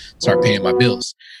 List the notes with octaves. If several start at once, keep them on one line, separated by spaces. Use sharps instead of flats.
D#2 B2 F3 B4
B3 F#4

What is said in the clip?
start paying my bills.